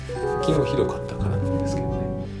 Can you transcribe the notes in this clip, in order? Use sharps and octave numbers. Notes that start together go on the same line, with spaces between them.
B2 B4
F#4
G#4
F#3
C#5
B2 B4
F#3
B2
F#3
C#3 B4
C#4
E3 G#3 C#4
B2 F#4
F#3